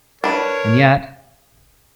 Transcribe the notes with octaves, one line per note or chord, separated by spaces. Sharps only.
D4 A#4 B4 C#5